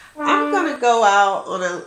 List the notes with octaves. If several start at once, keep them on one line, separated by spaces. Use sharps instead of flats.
D4